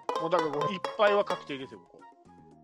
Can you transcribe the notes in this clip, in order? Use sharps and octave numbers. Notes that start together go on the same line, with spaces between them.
B4
C5
B4
C#5
C5
C#5
C5
C#5